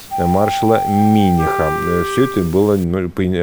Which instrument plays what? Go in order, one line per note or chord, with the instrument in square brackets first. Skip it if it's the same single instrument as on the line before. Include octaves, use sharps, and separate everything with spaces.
[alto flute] G5
[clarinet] G4